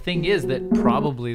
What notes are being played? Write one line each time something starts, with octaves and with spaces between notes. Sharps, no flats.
F3
F#3
G#3
A#3
G#3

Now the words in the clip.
thing is that probably